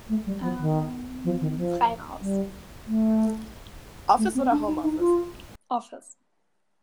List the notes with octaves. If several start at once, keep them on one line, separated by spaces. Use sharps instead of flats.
A3
G3
F3
D#3
F3
D#3
F3
G3
A3
A3
C4
D4
D#4
D#4
F4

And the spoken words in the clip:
Ähm, frei raus. Office oder Homeoffice? Office.